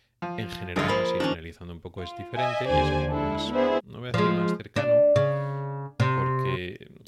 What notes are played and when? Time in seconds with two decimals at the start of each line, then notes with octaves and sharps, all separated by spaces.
0.22 F3
0.76 A#1 F#2 D3 F4 G#4
0.88 F3 A#3 B5
1.20 D#3 C#4 D4
1.97 F4
2.36 D#5 E5 G#5
2.66 D#2 D3 G4 C5 D5 G#5
3.09 G#3 D4 E4 A4
3.50 B3 D4 E4 G#4 C5 E5
4.14 F3 G#3
4.76 D4
5.16 C#3
6.00 C3